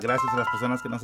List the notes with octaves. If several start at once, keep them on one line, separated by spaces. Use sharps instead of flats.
E6
C6
A5
F6
B5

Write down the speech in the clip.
gracias a las personas que nos